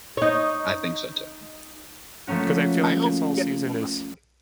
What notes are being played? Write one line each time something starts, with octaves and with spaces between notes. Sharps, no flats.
D#4 C#5
F3 A3 A#3 C#4 F#4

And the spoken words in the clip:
I think so too. Because I feel like hope this whole season more. is